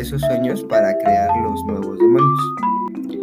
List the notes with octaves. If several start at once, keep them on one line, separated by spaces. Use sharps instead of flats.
E5
A4
E5
F5
A5
A4
F4
D6
D#6
B5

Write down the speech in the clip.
esos sueños para crear los nuevos demonios.